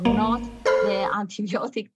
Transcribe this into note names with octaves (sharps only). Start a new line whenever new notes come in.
G#1 A#3
A4 C5 B5 F6